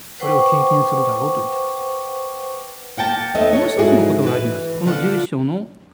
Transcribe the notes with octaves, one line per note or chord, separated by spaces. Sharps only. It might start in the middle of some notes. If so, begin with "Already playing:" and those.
B4 C5 F#5 G5 C#6 D6
A#3 F#5 G5 A5
D#2 A3 B3 D#5 E5
A4 C#5
G#2 E4 F#4 G#4
E3 B4
D3 A3 F4 F#5